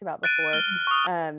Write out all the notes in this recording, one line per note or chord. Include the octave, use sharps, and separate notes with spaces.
F#6 A6 D7 D#7
F6 G7
C#6 D#6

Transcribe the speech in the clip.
about before, mm-hmm.